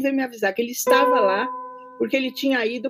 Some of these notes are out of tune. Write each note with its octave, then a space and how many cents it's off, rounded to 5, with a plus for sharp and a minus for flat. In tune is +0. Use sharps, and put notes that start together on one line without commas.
C4 +0 B4 +35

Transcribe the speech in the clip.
veio me avisar que ele estava lá porque ele tinha ido